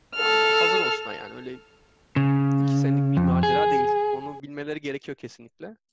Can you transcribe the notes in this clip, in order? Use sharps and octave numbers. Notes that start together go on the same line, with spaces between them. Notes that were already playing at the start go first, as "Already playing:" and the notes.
A4 F6
C#3
F2
G#4